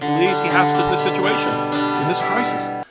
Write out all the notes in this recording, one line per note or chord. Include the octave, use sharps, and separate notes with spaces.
D3
G3 D4
D3
G3 D4
B2
G3 B3 D4
B2
G3 B3 D4
B2
G3 E4
B2